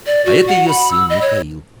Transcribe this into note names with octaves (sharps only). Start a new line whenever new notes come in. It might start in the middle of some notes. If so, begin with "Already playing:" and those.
D5
F#4
F#5
B5
E6
D#5
C#5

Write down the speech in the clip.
А это ее сын Михаил